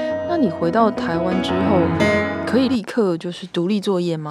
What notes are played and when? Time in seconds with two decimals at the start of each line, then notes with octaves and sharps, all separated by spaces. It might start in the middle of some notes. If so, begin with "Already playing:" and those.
Already playing: B3 D#4
0.10 F#2
0.28 F#2
0.45 E4
0.63 B3
0.80 B3
0.97 B3
1.14 E4
1.32 B3 C#4
1.49 F#2
1.66 E3
1.83 F#2
2.00 G#3 E4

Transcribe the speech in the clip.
那你回到台湾之后，嗯，可以立刻就是独立作业吗？